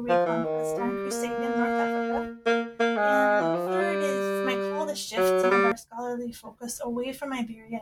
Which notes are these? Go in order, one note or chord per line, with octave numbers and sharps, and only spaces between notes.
F3
E3
D#3
G3
A#3
A#3
A#3
G#3
E3
F3
F#3
G3
F#3
F#3
G3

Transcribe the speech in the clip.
reconquest and crusade in North Africa. And third is my call to shift some of our scholarly focus away from Iberia